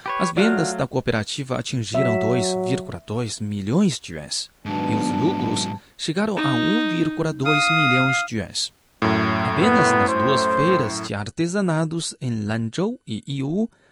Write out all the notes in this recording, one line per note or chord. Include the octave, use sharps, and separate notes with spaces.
G4 B4 C#5
F#3 A3 F4 F#4 D5 F5
F#3 E5
G#2 D#3 F#3 B3 D4 A5
D#4
F5 D#6
F#2 A2
B3
C5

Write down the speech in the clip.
as vendas da cooperativa atingiram 2,2 milhões de yuans e os lucros chegaram a 1,2 milhões de yuans. Apenas nas duas feiras de artesanados em Lanzhou e Yiwu,